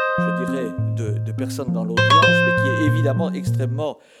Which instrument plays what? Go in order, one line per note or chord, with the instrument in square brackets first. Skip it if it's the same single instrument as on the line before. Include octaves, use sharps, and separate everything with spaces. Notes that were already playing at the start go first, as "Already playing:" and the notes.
Already playing: [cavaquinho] C5 D#5
[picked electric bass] F3
C4
A2
A2
C4
F3
[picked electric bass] A2 [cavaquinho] C5
[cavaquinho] C#5
C5
[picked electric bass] F3
A2
A#2
F#3
A#2